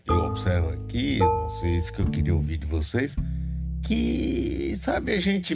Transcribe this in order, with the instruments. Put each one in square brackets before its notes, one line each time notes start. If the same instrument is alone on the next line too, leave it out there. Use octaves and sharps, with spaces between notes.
[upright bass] G#1 [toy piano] D#4 A4 D#6
[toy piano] A#4 A5
[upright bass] D3 A3
C2 E3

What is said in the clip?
eu observo aqui, não sei se que eu queria ouvir de vocês, que, sabe, a gente,